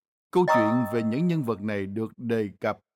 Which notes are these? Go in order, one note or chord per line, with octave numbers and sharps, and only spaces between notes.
D#5 G5 A#5 C#6 D#6 E6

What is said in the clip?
câu chuyện về những nhân vật này được đề cập